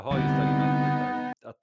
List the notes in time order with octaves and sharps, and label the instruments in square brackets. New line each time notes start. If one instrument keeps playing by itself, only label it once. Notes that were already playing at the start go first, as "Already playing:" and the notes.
[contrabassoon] C2 [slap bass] D3 G3 [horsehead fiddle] B3 D#4